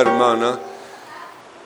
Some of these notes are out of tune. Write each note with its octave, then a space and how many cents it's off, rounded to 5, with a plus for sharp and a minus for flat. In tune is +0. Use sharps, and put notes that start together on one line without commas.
G4 +0 A#4 +35 C#5 +0